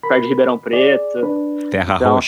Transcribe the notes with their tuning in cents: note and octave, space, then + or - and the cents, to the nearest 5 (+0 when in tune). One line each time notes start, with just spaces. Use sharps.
A#4 +0 B5 +0
G#4 +0 D5 +0
D4 +0 B4 +0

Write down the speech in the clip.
perto de Ribeirão Preto. Terra Então Roxa.